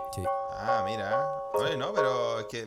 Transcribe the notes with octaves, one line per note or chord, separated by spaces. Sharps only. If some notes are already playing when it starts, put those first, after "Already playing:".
Already playing: C#5 G5 C#6
C#5 G5 C#6
C#5 G5 C#6
C#5 G5 C#6
G#4 C5 D#5 A#5 C#6
G#4 C5 D#5 A#5 C#6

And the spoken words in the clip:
Sí. Ah, mira. Oye, no, pero es que,